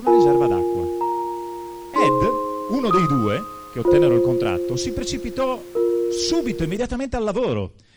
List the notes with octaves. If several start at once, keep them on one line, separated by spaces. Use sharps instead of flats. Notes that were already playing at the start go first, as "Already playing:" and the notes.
F4 A#4 G#5
A#5
D#4 G#4 C5 C6
D#6
F4 C5
F4 A#4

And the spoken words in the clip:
una riserva d'acqua. Ed, uno dei due, che ottennero il contratto, si precipitò subito, immediatamente al lavoro.